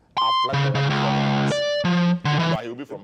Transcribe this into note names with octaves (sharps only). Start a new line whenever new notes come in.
C6
C#3
C#3
C#2
D5
F3
D3
E3